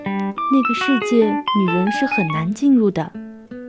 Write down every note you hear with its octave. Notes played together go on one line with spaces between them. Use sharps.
G3
D6
E6
F#4
G#4
D4
C6
A4
G#5
G#5
C#6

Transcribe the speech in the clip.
那个世界女人是很难进入的。